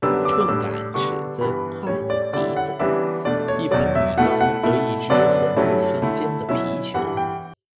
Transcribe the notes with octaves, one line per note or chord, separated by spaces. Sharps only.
F#2 D3 G3 B3 D4 E6
D6
E6
D6
A2 G3 D4 E6
D3 G3 B3 D4 C#6
G2 E3 B3 B5
A2 G3 C#4 C#5
D5
D3 G3 C#4 E4 D5
F#5
C#3 E3 G3 B3 D4 E5
B2 A3 D4 D5
C#5
E2 B2 F#3 D5
E5
B2 A3 E4 F#5
F#5
B2 A3 E4
F#2 D3 F#3 B3 D4 D5
G2 F#3 A3 C#4 E4
D3 A3 E4
B2 F#3 C#4 E4 E5
G2 E3 G3 F#5
G5